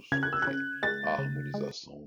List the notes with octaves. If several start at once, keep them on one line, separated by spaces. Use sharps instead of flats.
C#3 G#6
F#6
E6
C#3 F#6
G#3 A6
C#3
G#3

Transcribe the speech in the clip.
sobre a harmonização